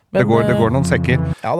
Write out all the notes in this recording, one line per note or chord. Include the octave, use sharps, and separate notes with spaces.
F2 C#3 D3
E3
F3
E3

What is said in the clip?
Men, det, går, det eh, går noen sekker. Ja.